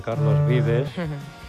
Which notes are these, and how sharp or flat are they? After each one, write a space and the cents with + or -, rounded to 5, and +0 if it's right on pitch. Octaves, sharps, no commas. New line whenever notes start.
D3 -10